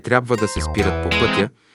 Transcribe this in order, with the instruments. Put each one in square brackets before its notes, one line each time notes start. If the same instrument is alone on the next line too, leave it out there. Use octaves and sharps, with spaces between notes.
[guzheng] C5 A#5
[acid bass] D#2
[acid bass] E2 [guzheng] E3 B3
[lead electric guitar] G#3 [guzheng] E4 A#5
[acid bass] C4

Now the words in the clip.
трябва да се спират по пътя,